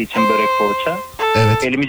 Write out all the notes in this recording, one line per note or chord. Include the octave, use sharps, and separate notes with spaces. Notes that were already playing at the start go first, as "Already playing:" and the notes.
C5
A4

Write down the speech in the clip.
için börek poğaça. Evet. Elimi